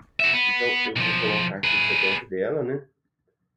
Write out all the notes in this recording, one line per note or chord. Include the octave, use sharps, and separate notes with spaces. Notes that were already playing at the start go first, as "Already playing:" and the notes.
F#4 E5
B3
B1 F3
G#4 B4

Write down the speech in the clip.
Então eu vou colocar aqui o CPF dela, né?